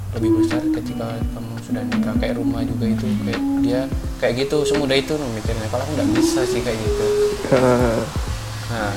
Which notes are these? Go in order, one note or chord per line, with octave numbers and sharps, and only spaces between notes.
E4
D#4
B3
B3
A3
B3
C#4
B3
A3
G#3
C#4
G#4
C#4
D#4
E4
F#4
G#4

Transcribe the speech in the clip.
lebih besar ketika kamu sudah nikah. Kayak rumah juga itu kayak dia kayak gitu. Semudah itu mikirnya. Kalau aku nggak bisa sih kayak gitu. Nah,